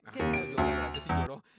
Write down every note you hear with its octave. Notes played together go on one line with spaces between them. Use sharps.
D#2
D7
D2
F7
E2